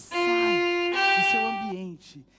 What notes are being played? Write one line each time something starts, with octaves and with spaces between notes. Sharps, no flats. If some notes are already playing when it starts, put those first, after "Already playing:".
F4
G4